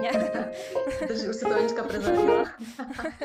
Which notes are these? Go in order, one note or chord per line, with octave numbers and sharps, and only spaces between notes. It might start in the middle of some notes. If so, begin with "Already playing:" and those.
Already playing: C5
D#5
C5
G#4
A#4
F4
G#4
A#4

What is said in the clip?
mňa. Drží, už si to Anička prezradila.